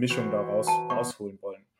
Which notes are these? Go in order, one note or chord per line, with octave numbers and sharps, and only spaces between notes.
E3 F#4 C5
A5 A#5
B2 C#6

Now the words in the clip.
Mischung da raus, rausholen wollen.